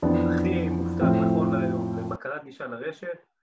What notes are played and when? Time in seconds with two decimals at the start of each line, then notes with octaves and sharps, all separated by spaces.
0.02 F2 E3 B3 D4
1.01 A2 F3 C4